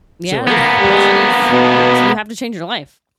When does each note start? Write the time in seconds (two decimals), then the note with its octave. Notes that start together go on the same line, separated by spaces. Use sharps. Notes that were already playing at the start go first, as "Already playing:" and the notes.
0.47 A#3 B3
0.77 G3
1.51 B2